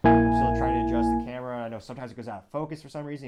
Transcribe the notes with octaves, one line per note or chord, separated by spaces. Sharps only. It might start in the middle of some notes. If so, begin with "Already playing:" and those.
A#1 A#3 E4 G#5